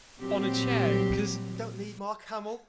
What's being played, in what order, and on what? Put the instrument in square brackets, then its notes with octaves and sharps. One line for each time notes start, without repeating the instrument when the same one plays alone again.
[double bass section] A#2 F#3 G3 [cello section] C4 G4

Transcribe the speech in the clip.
on a chair? Because You don't need Mark Hamill.